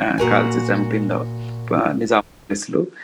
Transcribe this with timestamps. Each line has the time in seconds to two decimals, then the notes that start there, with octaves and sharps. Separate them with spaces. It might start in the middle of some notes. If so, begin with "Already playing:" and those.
0.18 A#2 F#4 A#4 G#5